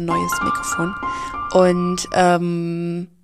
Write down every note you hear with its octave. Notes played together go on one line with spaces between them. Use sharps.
C6
F6
D6
F6
C6
D6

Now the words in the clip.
neues Mikrofon. Und ähm,